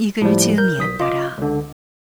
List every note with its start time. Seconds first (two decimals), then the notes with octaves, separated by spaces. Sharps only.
0.22 A2 F3 G3
0.58 A#4 G6
0.78 B1 D#6 B6
1.00 F4 D#5 D6
1.38 C#2 D3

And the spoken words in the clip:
익을 즈음이었더라.